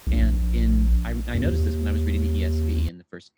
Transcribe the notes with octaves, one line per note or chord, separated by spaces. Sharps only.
A#1
D#2